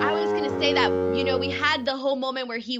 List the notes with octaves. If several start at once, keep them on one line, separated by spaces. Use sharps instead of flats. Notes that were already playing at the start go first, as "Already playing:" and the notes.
Already playing: G#2
G#2
F#2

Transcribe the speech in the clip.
I was going to say that, you know, we had the whole moment where he